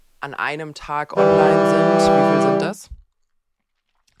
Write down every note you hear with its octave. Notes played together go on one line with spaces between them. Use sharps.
E3 G3